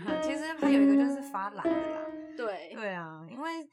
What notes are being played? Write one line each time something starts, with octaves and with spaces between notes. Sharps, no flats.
D#4
C#4
E4
D#4